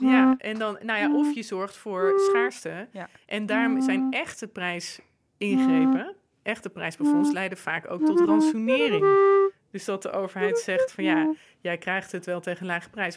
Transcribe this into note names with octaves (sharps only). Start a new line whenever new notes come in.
C4
D4
G4
C4
C4
D4
D#4
F4
D#4
C5
A#4
G#4
G4
G#4
A#4
C5
D#4